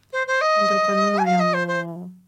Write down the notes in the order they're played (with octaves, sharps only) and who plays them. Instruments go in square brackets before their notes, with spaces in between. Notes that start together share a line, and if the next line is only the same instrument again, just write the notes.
[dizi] C5
C5
D#5
G#5
F5
D#5
C5
C5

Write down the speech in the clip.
Pentru că nu mai am uh,